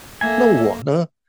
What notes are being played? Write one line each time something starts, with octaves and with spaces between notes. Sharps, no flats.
A#3 A4 E5 G#5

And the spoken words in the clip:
那我呢，